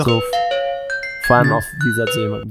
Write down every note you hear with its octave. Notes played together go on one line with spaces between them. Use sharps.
B4
F5
C#5
G6
C7
G#6
A6
F#6
B4